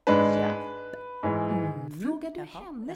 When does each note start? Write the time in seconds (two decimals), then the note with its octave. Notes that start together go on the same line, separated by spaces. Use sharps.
0.07 G#2 G#3 D4 B4
1.23 G#2 E3 G#3